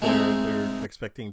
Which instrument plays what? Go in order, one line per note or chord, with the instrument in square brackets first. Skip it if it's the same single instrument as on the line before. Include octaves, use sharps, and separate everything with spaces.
[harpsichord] G#3 A3 C4 D#4